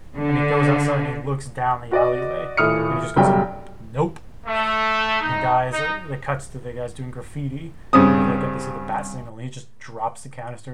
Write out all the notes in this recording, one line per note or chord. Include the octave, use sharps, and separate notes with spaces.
D3
F#4 D5 D#5
D#1 A2 D#6 F6 C#7
F#1 B1 F#3 G3 G5
A3
D#4
D#4
G2 C#3 C4 D#6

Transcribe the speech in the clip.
and he goes outside and he looks down the alleyway, and he just goes like, "Nope." The guys, the cuts to the guys doing graffiti, and they look up, they see the bat signal, and he just drops the canister,